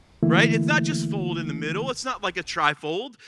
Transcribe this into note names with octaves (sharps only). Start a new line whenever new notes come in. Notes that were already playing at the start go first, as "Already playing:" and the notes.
D3 E3 A3 A#3 E4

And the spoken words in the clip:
right? It's not just fold in the middle, it's not like a trifold,